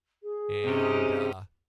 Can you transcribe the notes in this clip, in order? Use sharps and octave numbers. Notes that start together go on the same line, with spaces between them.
G#4
C3 C#4 D#4